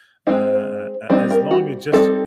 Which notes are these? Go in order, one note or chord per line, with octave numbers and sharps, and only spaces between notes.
G#3 C4 D#4 C5
G3 C4 D#4 C5
A#4
F#4
G3 C4 D#4 A4